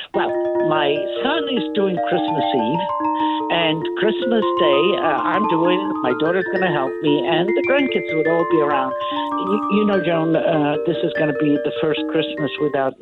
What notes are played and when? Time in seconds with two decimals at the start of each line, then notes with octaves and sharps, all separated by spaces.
0.14 F4 G5
0.29 D#5
0.34 F4
0.45 D#5
0.55 F4 D#5
0.75 D5
0.96 D5
1.16 A#4
1.36 A#4
1.57 D#4
1.77 D5
1.97 D5 F5
2.13 G5
2.18 D#4
2.28 A5
2.38 D5 F5
2.43 G5
2.59 D5 A5
2.75 A#5
2.79 D5
2.89 C6
3.00 D#4 A#5
3.20 D#4 A#5
3.40 A4
3.61 A4
3.82 F4
4.01 F4
4.22 C5
4.42 F4 C6
4.57 C6
4.63 F4
4.73 D#6
4.84 F4
5.03 D#4 D6
5.18 C6
5.24 D#4
5.34 C6
5.44 A4 A5
5.50 A#5
5.64 D#4 C6
5.85 D#4
5.95 D#6
6.06 A4 F6
6.26 A4 G6
6.41 A6
6.46 F4
6.56 A#6
6.67 F4
6.87 A4
7.07 F4
7.27 F4
7.48 F4 C7
7.64 D7
7.68 D5
7.79 C7
7.89 A4
7.94 C7
8.09 D5 C7
8.25 A6
8.30 A4
8.39 C6
8.50 F4
8.56 C6
8.71 D5 C6
8.91 D5
9.01 C6
9.11 D4 A#5
9.32 D4 D6
9.47 D#6
9.53 D4
9.62 D6
9.73 A4 D#6
9.93 D5 G6
10.13 G4
10.34 D5
10.54 G4
10.74 A#4
10.95 D5
11.15 D5 A6
11.35 A#4
11.56 D5
11.76 A#4
11.97 D#4
12.17 D5
12.37 G4 A#6
12.58 G4